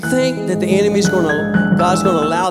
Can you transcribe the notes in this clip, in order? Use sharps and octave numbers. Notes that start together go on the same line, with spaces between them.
E3 F#6
E3
G#3
G#2
A#1
G#3
A#1 F#6
G#3
G#6
G#2
A#1 F#6
A#1
E6
E3
A#3 E6
E6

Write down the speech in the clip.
think that the enemy's going to, God's going to allow